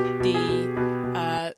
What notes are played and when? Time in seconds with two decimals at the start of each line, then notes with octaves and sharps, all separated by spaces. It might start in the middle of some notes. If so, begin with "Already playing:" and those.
Already playing: B2 G4
0.20 B2
0.34 G#4
0.48 B2
0.76 B2 B4
1.04 B2